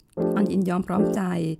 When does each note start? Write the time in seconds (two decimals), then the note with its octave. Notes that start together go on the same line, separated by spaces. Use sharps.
0.17 F3 A3 D4 G4
0.96 F3 A3 D4 G4